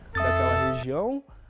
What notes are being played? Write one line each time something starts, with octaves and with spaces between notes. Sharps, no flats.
F2 A4 E5 D#6 A6